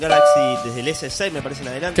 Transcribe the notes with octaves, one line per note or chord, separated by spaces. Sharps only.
D5 F#5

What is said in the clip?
Galaxy desde el S6, me parece en adelante.